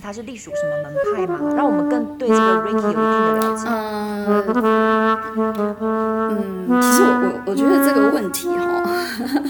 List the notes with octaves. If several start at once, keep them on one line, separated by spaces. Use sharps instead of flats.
D5
C#5
G#4
F#4
F4
D4
A3
A3
G#3
A3
G#3
A3
B3
A3
A3
G#3
A3
B3
C#4
F4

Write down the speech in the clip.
他是隶属什么门派吗？让我们更对这个 Ricky 有一定的了解。嗯、呃、嗯，其实我我我觉得这个问题哈，